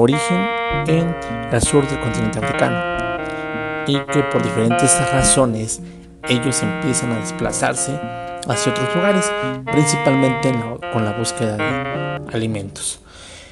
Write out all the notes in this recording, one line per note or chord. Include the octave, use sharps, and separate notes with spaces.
A#3
C#3
D#3
C#3
D#3
F3
D#3
C#3
C#3
F3
D#3
F3
G#3
A#3
F3
D#3
C#3
C#3
F3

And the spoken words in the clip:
origen en el sur del continente africano y que por diferentes razones ellos empiezan a desplazarse hacia otros lugares, principalmente con la búsqueda de alimentos.